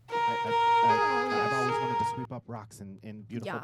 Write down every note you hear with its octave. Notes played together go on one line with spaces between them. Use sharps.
A#4
A#4
G#4
G#4
A#4